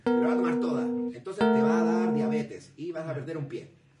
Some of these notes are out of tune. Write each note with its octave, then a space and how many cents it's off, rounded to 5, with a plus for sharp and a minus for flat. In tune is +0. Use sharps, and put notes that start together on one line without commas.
B3 +0 A#4 +0
A3 +0 A#4 +0 F#5 +0